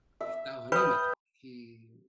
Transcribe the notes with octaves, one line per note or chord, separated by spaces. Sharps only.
E5
B4 G5 B5 D#6